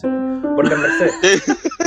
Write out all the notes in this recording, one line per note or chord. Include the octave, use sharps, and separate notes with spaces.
C4
D4
E4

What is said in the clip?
¿cierto? Por las Mercedes.